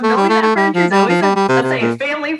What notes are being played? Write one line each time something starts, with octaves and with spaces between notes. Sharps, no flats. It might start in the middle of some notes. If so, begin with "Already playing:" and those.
A3
G3
A3
A3
G3
F3
G3
F3
G3
G3
C3
C3
A#2